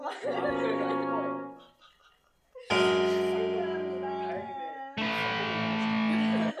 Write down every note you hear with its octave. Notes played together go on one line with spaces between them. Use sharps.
B2 F3 A#3 C#4
F#2 D3 G#3 A#4 D#5 A#5
A3 B4